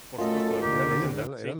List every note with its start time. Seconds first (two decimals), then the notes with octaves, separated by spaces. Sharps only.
0.18 F#2 A3 F4 A4 D#5
0.62 D#2 D3 G4 A#4